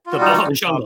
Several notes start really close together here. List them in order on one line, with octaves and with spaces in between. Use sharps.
F4 F#4 G3 D#4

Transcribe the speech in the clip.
The. Oh, the jungle.